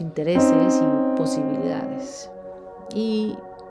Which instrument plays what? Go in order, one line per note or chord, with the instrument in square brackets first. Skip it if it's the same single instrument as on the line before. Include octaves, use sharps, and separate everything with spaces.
[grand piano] C4 C#4 D#4 C#5